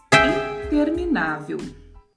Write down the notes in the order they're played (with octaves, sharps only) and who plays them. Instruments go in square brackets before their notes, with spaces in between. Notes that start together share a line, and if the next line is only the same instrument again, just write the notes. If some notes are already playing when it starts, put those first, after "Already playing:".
[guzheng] G#4 E5 G5 G#5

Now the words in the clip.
interminável.